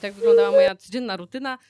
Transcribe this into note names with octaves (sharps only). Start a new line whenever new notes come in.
A#4
C#5